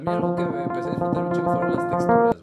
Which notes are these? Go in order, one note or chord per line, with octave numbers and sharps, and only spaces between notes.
F3
F3
F4
F4
F4
F3
F3
F3
F4
F3
F4
F4
F3
A#3